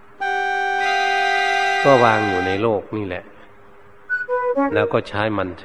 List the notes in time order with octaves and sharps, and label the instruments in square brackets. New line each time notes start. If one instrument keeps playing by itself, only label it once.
[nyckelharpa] G4 F#5 [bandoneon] G5
[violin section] F5 D#6 B6
[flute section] F#6
B4
C#4
A#4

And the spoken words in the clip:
ก็วางอยู่ในโลกนี่แหละแล้วก็ใช้มัน